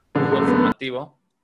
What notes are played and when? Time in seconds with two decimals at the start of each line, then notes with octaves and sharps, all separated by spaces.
0.15 D3 G#3
0.31 F#2 A3
0.48 B3